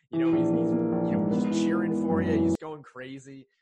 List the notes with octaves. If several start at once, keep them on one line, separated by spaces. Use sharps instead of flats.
E3
A#1
A#3
A#3
A#1
G#2
B3
E3
B3
B3
F#2
E3